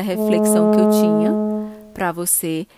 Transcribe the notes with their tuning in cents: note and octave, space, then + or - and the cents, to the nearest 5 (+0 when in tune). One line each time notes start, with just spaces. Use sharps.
G#3 +40